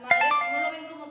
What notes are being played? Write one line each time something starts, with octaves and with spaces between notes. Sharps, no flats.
F5
A5
D6
F5